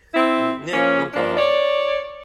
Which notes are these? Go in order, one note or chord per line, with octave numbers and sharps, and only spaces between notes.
C4 E4
F3 A#3 C#4
F3 A#3 D4
C#5 D5